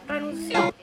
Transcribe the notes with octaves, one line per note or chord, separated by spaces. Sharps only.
G#3
E4
G3 C#4 F4